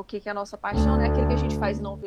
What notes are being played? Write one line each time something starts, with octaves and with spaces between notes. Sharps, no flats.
D2